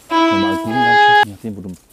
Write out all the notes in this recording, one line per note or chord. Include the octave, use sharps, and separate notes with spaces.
E4
G#4